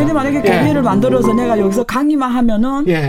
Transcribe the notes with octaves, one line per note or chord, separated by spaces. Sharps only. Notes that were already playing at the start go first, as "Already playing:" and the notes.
Already playing: A3 C6
A2
D3
E5
E2 G5
E3 A5
C4
C3
G3
G3 C6
E4
G3